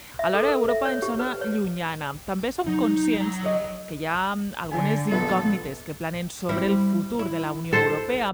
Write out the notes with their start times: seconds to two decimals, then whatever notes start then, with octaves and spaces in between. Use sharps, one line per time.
0.19 E5
0.34 A4
0.48 A#4
0.69 E5
0.85 C#5
1.02 G4
1.19 B4
1.41 C#5
2.67 F#3 D#4
3.21 F#3 A#5 D#6 C7
3.43 G4 C#5 D#5
4.72 D3 G#5
5.11 A#1 B3 A4 B4
6.49 G3 C4 E4
7.19 E4
7.73 A4 C5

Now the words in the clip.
alhora Europa ens sona llunyana. També som conscients que hi ha algunes incògnites que planen sobre el futur de la Unió Europea.